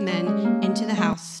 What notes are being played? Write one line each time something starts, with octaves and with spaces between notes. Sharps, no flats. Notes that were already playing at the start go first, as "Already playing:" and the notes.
Already playing: C#4
G3
G#3
A#3
G#3
G#3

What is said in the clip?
men into the house